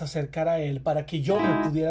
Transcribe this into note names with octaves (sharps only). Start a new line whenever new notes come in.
G#3 D#4 E4 F#4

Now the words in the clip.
acercar a él, para que yo me pudiera